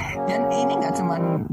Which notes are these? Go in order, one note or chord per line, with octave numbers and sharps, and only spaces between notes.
C#3 F#3 A#3 C#4
D#3 G3 C4